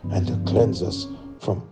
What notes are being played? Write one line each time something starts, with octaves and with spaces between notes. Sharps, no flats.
G2 D3 F3 B3
C4
C#4